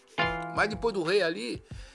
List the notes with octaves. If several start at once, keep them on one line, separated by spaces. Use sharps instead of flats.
E3 F4 F5 C6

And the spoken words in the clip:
Mas depois do rei ali